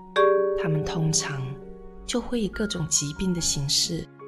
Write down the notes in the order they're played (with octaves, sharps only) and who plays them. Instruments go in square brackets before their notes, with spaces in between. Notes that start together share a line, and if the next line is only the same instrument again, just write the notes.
[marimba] G4 G#4 D5 C#6